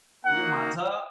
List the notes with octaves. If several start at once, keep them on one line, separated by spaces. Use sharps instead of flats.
A#3 D#4 F#4 F#5